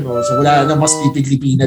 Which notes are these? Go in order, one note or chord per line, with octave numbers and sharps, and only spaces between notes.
D5 E6
D#3
B5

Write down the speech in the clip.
No? So wala na mas pipilipina